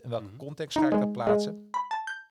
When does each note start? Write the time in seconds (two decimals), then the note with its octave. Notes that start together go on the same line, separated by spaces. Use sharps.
0.76 D#4
0.92 G#3
1.27 G#3
1.74 B5
1.91 A5
2.07 G6